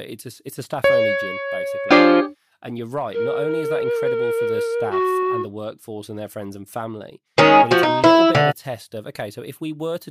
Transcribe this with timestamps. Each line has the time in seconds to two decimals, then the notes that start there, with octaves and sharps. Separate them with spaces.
0.84 C#5
1.91 D4 F4 G4 G#4 C5 D5
3.14 A#4
4.91 F#4
7.38 D#3 G#3 C#4 G#4
7.71 F3 F#4
7.83 D#4
8.04 E4
8.35 D3